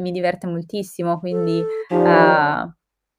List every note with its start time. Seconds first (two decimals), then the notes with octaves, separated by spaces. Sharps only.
1.31 A4
1.91 F#2 D3 F3 D#4 G4 G#5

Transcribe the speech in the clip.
mi diverte moltissimo, quindi, uhm,